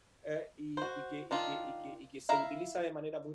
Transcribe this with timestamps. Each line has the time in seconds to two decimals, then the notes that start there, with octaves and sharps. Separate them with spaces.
0.77 F#4 C5
1.31 D#3 D4 F4
2.29 E4 E5 F5 A#5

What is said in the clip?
eh, y, y, que, y, que, y, que, y, que, se utiliza de manera muy